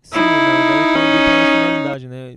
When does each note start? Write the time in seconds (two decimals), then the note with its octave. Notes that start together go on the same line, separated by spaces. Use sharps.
0.13 D#4 E4
0.95 C#4